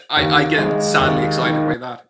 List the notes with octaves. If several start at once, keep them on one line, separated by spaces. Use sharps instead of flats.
D#2
G#3
D#2
D#3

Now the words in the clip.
I, I get sadly excited by that.